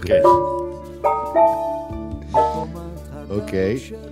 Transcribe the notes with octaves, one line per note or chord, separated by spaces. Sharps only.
C#5
F4 D5 B5 D6
A4 D5 G5 A#5 D#6
E4 E5 G#5 A5
A#4 D#5 F5 A5